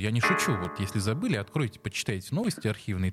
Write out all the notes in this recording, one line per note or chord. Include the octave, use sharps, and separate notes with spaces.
G#3 A3 D4 F#4 G#4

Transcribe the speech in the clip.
Я не шучу. Вот если забыли, откройте, почитайте новости архивные.